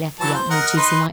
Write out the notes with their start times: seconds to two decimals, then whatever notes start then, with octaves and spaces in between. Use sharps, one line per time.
0.20 E3 F#3 A5
0.34 C5
0.51 A#4 D#5 F#5
0.77 D#4 B4 C6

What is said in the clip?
le hacía muchísima